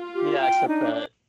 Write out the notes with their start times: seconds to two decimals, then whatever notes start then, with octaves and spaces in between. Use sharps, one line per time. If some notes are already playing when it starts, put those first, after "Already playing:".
Already playing: F4
0.15 G4
0.40 G5
0.67 D4 D#4